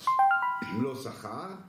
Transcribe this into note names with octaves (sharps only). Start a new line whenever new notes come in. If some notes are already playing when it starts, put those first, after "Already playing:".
C6
G5
F6
B5